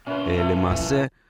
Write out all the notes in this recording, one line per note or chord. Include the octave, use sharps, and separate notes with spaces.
B2 C#4 F4 B4 E5
A3 E5
C#4 E4